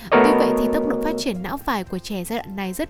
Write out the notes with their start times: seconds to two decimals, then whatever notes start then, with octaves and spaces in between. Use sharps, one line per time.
0.12 A3 B3 F#4 A#4 C#5 D#5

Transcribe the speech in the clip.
Tuy vậy thì tốc độ phát triển não phải của trẻ giai đoạn này rất